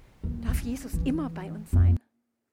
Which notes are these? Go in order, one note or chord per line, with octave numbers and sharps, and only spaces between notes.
D#2
C#4
E3
F2